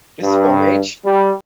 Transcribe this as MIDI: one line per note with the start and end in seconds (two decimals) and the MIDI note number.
0.22 0.79 43
1.05 1.31 55